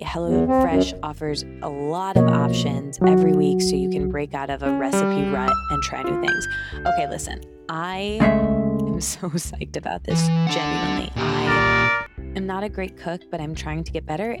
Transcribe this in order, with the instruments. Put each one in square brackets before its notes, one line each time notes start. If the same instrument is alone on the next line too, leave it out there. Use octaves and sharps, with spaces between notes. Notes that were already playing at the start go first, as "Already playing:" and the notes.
[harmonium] E2
C4
F#2
[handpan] B2 F3 A#3 A#4 C#5 D#5
[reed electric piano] F#3 F#4
[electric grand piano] C#4
G3
E6
F4
G6
F5
[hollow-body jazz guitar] C#3 G#3 A3 E5
[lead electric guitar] E3
D4 F#5
A#2 G4
[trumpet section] A#4 D5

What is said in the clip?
HelloFresh offers a lot of options every week so you can break out of a recipe rut and try new things. Okay, listen, I am so psyched about this, genuinely. I am not a great cook, but I'm trying to get better.